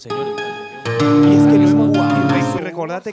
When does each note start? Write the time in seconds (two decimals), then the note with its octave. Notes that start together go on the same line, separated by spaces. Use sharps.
0.10 G#4
0.38 G#5
0.85 A#2
1.00 D3
1.23 A2
1.94 F4
2.10 C#3
2.29 C3